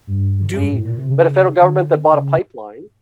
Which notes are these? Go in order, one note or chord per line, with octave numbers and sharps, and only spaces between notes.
G2
G2
A2
A#2
C3
C#3
D3
C#3